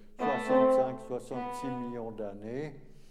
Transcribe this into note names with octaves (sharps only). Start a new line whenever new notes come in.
A3 B3
C4
B3